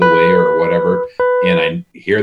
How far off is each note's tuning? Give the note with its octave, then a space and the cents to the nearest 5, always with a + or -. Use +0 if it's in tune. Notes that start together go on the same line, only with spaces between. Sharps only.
B4 +0
B4 +10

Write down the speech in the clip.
the way or whatever, and I hear